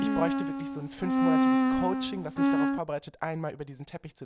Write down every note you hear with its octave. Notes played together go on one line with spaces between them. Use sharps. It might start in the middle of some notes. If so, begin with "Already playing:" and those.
Already playing: C#4
C4
C#4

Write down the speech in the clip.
Ich Mhm. bräuchte wirklich so ein fünfmonatiges Coaching, was mich darauf vorbereitet, einmal über diesen Teppich zu